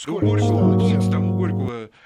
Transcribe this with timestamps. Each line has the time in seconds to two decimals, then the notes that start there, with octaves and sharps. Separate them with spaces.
0.22 G#2
0.42 A#3
0.61 F#3
0.81 F#3